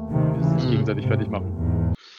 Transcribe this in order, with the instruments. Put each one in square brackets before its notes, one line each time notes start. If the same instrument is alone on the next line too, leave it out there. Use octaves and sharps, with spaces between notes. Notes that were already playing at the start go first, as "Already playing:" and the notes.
Already playing: [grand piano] D#2 A3
[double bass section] C3 D#3
C#3 E3
A2 C#3
G#2 C3
F#2 A2
E2 G#2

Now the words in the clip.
wie sie sich mhm. gegenseitig fertig machen.